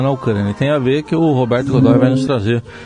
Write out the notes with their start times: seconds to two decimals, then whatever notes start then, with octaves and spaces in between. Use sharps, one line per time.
1.61 C#4
1.67 C3
1.73 C#3
1.78 C4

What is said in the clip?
na Ucrânia? Tem a ver que o Roberto Godoy vai nos trazer